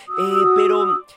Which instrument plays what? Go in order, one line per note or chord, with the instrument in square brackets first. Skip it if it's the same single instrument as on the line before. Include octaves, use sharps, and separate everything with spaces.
[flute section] F#4 D#6 E6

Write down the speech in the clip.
Eh, pero